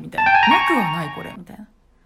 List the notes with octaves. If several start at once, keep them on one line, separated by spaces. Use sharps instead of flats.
A5
G5
G#5
A#5
C#6